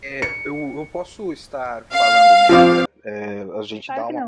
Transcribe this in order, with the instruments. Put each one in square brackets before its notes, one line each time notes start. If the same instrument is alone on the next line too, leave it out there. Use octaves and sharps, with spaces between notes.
[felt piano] C#7
[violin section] F5
[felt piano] F3 C4 D6